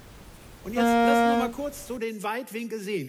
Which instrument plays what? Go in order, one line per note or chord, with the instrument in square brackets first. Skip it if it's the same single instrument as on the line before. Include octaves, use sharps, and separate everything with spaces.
[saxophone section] A#3